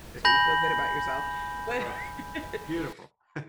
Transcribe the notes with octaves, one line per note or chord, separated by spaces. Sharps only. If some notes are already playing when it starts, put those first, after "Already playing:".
G#5 B5 G6 A#6 F#7